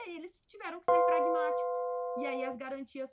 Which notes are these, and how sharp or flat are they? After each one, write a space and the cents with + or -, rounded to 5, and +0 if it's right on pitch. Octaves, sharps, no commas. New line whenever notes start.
B4 +25 F5 +5 C6 +0